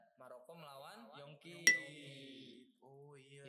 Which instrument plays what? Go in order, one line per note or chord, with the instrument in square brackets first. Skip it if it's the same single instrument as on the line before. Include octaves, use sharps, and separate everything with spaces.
[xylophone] B6